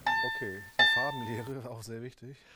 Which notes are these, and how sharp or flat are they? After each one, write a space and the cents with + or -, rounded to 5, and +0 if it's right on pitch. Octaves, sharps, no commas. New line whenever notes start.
A5 +25
A5 +25